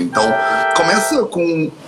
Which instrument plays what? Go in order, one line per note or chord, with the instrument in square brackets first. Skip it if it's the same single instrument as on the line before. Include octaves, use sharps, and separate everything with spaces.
[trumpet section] G4 A4 A#4 E5 G5